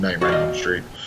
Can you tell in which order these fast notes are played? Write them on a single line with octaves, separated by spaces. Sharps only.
F#4 F5 D5 D#5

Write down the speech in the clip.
Nightmare on Elm Street.